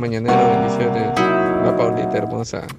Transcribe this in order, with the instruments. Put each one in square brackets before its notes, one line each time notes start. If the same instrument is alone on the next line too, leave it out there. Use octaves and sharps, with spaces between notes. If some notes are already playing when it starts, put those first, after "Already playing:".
[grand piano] C3 A#3 [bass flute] G3 [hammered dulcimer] F#4
[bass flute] F#3 [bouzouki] D#4 E4 E5